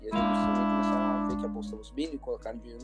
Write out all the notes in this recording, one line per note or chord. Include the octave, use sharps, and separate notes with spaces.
G#3 D4 E4 F5